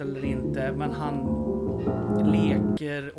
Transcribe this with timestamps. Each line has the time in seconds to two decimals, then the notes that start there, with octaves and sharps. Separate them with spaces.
0.03 G3
0.24 D2
0.44 D3
0.65 G3
0.85 A#3
1.05 A#3
1.25 D2
1.46 G3
1.66 A#1
1.87 A#1
2.07 G#2
2.28 A#1
2.49 A#1